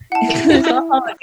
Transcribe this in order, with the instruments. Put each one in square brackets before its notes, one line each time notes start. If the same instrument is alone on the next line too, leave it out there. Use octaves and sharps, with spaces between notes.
[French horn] E4 [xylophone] F#5 A5